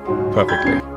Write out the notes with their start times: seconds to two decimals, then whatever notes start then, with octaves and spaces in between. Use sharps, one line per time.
0.05 G#2 F#3 F#4 C6
0.36 B5
0.49 G5 B5 G6 G#6
0.63 G1 C#3 C7